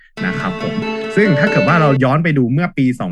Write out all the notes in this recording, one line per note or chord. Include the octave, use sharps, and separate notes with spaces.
A3
A3
A3
A4
A3
D4
A4
A3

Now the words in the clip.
นะครับผมซึ่งถ้าเกิดว่าเราย้อนไปดูเมื่อปี